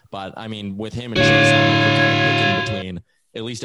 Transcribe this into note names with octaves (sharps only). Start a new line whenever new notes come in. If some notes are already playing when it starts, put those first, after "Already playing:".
A2 D3 F#4 C#5 F5